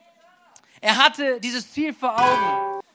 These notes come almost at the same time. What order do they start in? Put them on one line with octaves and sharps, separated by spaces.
B4 C#5 G4 G5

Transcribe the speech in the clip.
Er hatte dieses Ziel vor Augen.